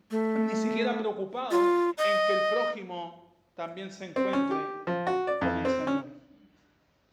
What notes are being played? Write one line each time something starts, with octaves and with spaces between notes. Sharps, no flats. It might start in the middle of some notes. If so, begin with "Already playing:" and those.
A3
F4
D#5
C4
C#4
G4
F3
F#4
D5
F2
C4
C#4